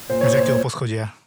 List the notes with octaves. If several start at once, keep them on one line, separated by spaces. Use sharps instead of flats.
A#2 C5
C#5
C5
A#2 C#5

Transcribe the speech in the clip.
Z jakého poschodia?